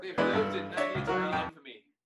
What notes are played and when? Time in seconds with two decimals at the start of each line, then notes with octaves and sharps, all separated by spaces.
0.18 E3 G#3 B3 D4 E4
0.33 G2 A4
0.77 D4 C#5 E5
0.95 C#2
1.07 F#3 F#4 A#4
1.33 F2 G5